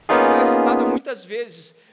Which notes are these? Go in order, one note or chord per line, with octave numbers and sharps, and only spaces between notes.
A#3 B3 C#4 D#4 F4 G#4